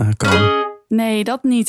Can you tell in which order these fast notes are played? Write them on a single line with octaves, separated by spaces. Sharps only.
C#4 B4 G#4 D#5